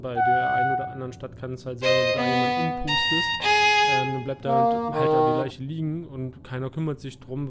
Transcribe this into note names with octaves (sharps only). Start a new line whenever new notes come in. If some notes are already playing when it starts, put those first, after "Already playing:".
F#5
C5 D#5
B3
A#5
G#4
A#3
D#3